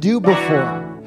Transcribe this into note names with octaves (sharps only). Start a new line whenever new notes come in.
E3 E4 F#4 D5 A#5